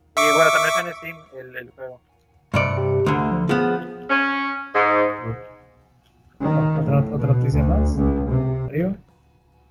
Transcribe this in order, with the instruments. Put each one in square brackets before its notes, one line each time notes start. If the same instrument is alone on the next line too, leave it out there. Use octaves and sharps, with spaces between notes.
[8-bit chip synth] E5 C#6 D6
[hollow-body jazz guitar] G2 C3 D5 [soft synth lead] C#7
[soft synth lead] G4
[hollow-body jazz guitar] D2 D3 [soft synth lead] A3
[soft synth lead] F3
[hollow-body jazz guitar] F3 B3 [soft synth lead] G#4
[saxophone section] C#4
G#2
[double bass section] D#3
A2
B2
D2
C#2
C3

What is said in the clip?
Y bueno, también está en Steam el, el juego. ¿Otra, otra noticia más? Darío.